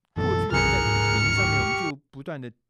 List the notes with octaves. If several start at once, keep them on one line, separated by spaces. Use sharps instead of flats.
F#2 B2 E3 A4
B1 F#2 C3 G#4 A#4 F6 F#6 C#7
D1 G#2
G4 C#6